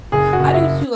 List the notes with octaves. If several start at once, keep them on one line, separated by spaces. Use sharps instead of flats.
F#1 G#4
F#4
F#1
E4